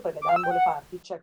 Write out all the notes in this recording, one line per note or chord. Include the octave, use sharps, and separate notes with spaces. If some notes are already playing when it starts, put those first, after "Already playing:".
D6
F5
E6
G5
F#5